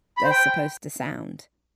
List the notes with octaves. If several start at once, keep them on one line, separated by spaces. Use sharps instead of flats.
B5
C5
G5